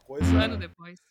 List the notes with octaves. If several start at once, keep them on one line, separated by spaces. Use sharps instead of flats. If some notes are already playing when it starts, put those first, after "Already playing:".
F2